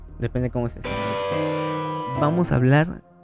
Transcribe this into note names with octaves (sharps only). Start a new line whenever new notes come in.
C3 B4 D5
D#3 C5
A2 C4 E4